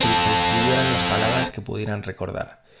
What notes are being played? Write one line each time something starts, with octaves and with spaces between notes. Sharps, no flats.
C4 A4